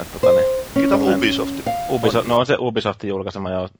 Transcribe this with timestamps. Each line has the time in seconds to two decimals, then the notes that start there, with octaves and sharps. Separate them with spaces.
0.23 C5
0.76 C#4
1.66 F5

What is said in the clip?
Että, tota, niin, Eikö tämä ole Ubisoft? Ubisoft, no on se Ubisoftin julkaisema, joo.